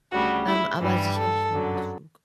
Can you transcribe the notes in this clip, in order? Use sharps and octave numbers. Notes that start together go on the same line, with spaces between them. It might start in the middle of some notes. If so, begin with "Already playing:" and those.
D2 C#3 G3 F#4
E4
G2 E3 G3
A4
F#2 D3 F#3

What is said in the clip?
Ähm, aber sicherlich nur ein Ausflug.